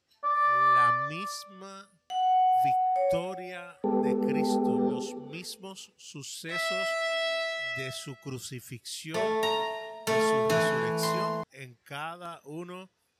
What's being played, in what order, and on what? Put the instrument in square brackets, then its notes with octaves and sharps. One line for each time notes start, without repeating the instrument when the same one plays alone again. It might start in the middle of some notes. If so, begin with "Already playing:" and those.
[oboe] D5
[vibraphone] F#5
C#5
[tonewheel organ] G#3 B3 G4 A4
[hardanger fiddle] E5
[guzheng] A3
A#5
A3
E3
C6